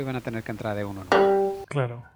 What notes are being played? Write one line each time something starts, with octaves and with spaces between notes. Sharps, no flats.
G3